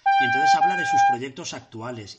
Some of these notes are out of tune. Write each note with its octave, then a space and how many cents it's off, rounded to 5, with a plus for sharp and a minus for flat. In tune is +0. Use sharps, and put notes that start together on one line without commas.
G5 +10
G5 +30